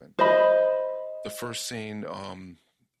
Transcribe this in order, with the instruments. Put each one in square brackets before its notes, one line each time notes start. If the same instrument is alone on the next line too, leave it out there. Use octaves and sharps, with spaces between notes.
[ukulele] C5 D#5 B5